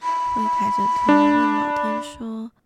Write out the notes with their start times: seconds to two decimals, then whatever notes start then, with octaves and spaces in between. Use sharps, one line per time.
0.03 B5
1.09 D4